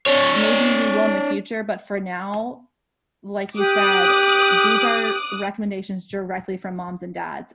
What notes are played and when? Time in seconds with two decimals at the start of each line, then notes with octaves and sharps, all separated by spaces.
0.07 D4 C#5
3.58 G4 D6 D#6 F#6